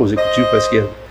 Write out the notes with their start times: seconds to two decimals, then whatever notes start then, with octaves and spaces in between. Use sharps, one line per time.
0.17 C5 D#5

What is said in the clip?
o executivo parece que ia,